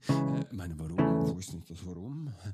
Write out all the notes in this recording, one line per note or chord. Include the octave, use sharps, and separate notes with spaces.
C#2 C#3 E3
E2 C#3 E3 A3